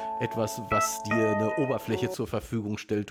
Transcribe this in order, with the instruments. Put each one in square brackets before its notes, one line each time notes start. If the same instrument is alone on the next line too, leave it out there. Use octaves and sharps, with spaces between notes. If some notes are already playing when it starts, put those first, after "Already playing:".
Already playing: [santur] A3 C#4
A3
[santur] A3 [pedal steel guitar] E5
[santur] A3 [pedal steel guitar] D#5
[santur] B4
F#3